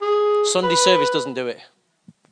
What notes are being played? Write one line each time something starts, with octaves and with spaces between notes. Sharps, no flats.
G#4
B4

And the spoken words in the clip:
Sunday service doesn't do it.